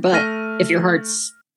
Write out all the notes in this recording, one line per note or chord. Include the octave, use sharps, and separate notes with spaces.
A3 F6 A#6 D#7